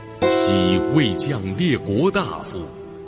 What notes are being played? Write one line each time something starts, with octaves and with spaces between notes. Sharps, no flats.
E4 F#4 C5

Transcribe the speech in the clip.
昔未将列国大夫，